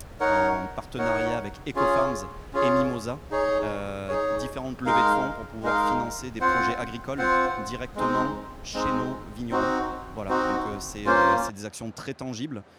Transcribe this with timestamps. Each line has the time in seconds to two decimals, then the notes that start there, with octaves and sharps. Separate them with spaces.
0.20 D#4 A#4 C#5 F#5
0.98 D#4 A#4 C#5 F#5
1.75 C#4 F4 G#4 C#5
2.53 C#4 F4 G#4 C#5
3.31 D#4 G#4 C#5
4.08 D#4 G#4 C#5
4.86 G#3 D#4 A#4 F5
5.63 G#3 D#4 A#4 F5
6.41 C4 F4 C5 F#5
7.18 C4 F4 C5 F#5
7.96 G#3 C4 D#4
8.74 G#3 C4 D#4
9.51 C4 D#4 F#4
10.29 C4 D#4 F#4
11.06 A#3 C#4 F4 C5